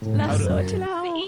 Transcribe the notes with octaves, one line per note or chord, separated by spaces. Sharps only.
A2
G#2
G2
F2
F#2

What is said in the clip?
Las ocho las amo.